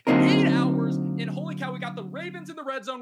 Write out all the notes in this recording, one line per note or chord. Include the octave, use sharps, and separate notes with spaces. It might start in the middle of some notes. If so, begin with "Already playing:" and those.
D3 F#3 A#3 C4 D#4 A#4